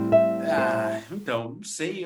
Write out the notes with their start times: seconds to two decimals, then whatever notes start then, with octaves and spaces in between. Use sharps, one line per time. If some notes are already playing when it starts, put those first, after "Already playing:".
Already playing: A2 G3 C4
0.12 E5
0.58 C5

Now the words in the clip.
Ah, então, não sei.